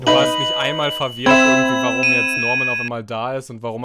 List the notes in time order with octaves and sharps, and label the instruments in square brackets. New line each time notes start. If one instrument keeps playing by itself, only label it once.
[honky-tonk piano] D#4 B4 D#5 [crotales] F#7
[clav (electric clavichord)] C4 [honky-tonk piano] E5 B5 [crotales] G#6 E7
[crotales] D#7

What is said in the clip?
Du warst nicht einmal verwirrt irgendwie, warum jetzt Norman auf einmal da ist und warum